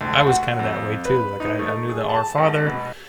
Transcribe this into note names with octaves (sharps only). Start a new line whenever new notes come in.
D2
F#4
F2
B4
D#4
A3
G#4
A5
G#1
B2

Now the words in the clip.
I was kind of that way too. Like I, I knew the Our Father,